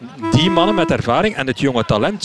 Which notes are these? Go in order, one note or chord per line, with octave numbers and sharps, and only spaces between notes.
E4
D#4
E4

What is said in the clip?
Die mannen met ervaring en het jonge talent.